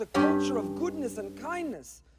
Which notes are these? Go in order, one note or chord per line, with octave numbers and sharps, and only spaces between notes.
G2 C#4 G4 B5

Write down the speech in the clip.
a culture of goodness and kindness.